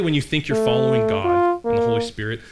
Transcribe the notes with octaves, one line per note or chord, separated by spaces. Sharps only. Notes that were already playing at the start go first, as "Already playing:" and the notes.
A3
F4
A#3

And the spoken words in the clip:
when you think you're following God and the Holy Spirit